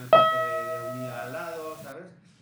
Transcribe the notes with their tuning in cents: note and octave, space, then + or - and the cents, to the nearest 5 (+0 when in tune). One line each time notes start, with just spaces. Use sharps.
E5 -40